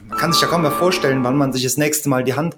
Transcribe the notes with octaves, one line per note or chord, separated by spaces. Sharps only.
A2 G3 C#4 E6
D6
C#6
D6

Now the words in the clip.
Man kann sich ja kaum mehr vorstellen, wann man sich das nächste Mal die Hand